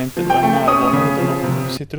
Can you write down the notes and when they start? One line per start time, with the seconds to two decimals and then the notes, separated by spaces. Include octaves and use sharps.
0.17 F3
0.30 G5
0.43 A3
0.68 C#4 D#6
0.93 C#3
1.19 F3
1.43 C3